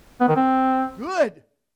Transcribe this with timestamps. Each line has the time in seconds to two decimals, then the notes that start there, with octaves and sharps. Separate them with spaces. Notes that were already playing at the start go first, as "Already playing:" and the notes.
0.21 B3
0.28 D#3
0.36 C4